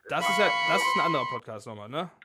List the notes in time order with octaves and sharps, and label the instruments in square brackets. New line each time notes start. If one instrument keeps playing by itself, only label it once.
[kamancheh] F5 C#6 [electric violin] B5 C#7
[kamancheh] C6